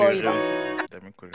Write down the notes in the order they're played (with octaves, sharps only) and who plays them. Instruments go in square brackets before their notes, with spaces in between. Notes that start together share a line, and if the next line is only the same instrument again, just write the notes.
[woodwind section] E3 C#5 [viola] D#4 F#4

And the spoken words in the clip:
là. aussi. T'as même